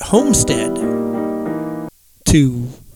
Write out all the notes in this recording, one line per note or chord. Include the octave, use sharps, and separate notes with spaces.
G3 B3 D#4
G3 B3 E4
A#2 G3 A#3 D#4
G3 A#3 D#4
E3 A#3 D#4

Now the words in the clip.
Homestead to